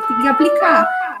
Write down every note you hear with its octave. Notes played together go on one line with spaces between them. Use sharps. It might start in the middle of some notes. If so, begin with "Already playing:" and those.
Already playing: A4
D5
E5
F#5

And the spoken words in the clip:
tem que aplicar.